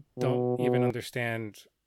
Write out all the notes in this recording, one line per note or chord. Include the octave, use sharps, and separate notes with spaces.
B2
B2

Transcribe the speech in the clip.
don't even understand